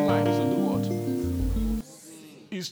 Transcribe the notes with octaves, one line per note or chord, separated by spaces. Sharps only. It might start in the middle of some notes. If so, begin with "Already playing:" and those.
Already playing: D3 G3
A2 A#3
A#3 F4
C4
G3
A2
F4
C4
F2
G1
A3